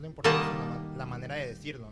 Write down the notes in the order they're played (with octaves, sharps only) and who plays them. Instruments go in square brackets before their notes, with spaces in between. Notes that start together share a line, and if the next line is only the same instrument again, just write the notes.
[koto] D#3 G3 A#3 D#5 F#5 A5